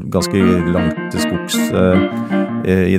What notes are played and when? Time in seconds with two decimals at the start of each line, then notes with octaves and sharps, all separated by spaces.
0.21 F3
0.40 A#3 D#4
0.59 F3
0.77 A#3 D#4
0.97 F3
1.16 A#3 D#4
1.34 F3
1.54 A#3 D#4
1.73 A#2
1.92 G3 D4 F4
2.11 A#2
2.30 G3 D4 F4
2.49 A#2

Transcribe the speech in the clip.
ganske langt til skogs i